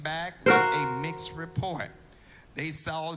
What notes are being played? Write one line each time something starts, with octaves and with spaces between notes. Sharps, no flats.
F#4 A#4 C5